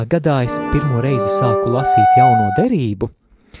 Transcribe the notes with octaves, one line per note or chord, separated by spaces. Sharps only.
G#1 E2 A#3 D4
G3 D5
F#5